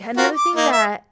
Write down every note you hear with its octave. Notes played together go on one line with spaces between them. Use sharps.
F4 F#4 A#4
D6
A#3 D#4
E5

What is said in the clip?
another thing that